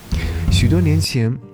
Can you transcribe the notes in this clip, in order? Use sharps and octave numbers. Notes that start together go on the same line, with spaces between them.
E2
F#2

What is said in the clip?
许多年前，